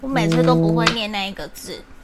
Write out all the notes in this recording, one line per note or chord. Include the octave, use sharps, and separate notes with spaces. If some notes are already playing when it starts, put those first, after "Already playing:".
E3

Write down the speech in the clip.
我每次都不会念那一个字。